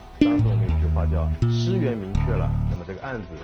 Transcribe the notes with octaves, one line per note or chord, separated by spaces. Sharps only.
D4
A2
D#2
A#2
D1